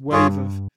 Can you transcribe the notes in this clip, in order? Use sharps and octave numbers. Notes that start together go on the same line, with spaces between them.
G2 F4 G#4 C#5